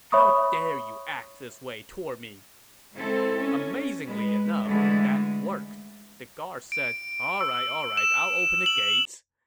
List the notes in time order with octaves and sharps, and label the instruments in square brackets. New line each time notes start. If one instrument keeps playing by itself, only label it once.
[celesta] C#5 E5 B5 C#6 D#6
[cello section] G#3 C4 E4 A4
C#4
G#3 B4
D3 E3 G#3 A3
[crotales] D7
E6
E7
F#7